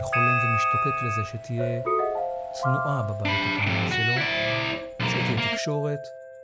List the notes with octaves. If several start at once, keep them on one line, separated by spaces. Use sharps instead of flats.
D#6 G#6 C#7 D#7 E7
C5 C#5 E5
F4 F#4 A4 D#6 C#7
G#4 D#5 E5 F#5
F5 A5
F5 C6 D6 F6
D4 B5
F2 C3
F#4
E4 D5
B1 A#3
A#3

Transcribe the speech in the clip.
חולם ומשתוקק לזה שתהיה תנועה בבית הפנימי שלו, שתהיה תקשורת,